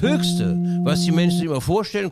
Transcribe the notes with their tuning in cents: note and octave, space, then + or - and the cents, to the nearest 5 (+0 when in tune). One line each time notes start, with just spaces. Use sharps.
F3 +5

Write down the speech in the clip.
Ja. Höchste, was die Menschen sich immer vorstellen